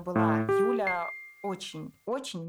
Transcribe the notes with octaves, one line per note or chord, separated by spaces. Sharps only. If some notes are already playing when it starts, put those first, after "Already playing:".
A2
G4
C7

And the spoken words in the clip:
была. Юля очень-очень